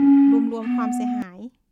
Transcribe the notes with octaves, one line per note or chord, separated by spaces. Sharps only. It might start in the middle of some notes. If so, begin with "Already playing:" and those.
Already playing: C#4
B3